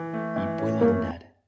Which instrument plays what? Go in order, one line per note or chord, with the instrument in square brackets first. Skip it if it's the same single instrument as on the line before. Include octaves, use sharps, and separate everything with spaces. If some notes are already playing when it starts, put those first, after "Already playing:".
Already playing: [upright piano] E3
A3
E3
C#4
[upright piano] A3 [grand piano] A#3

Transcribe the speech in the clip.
y puedo andar,